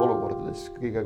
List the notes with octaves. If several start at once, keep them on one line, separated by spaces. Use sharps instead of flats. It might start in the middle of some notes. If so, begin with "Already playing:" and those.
Already playing: F4 G4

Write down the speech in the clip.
olukordades kõige